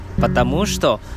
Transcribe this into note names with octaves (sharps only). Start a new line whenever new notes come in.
C2 C#3 F#3